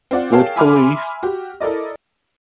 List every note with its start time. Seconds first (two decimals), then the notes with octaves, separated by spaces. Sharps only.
0.11 C4 F4 D5 F#5
0.32 G#4 A#4 C#5 F5 G5 A5
0.56 E5 G#5 B5 C6 D6 F6
1.23 F#4 G4
1.60 E4 A4 A#4 D5 D#5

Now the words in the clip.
with police.